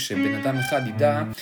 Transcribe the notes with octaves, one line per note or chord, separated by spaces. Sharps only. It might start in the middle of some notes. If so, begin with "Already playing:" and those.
C#4
G5
A2